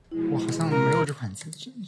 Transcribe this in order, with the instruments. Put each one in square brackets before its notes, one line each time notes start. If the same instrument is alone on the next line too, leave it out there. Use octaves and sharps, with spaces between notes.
[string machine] B2 F3 G#3 [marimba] E4
[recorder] A#4